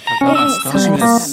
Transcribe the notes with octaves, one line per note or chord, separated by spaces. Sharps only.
A#5
C#4
E6
G3
A#3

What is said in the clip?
高松、えー、楽しみです。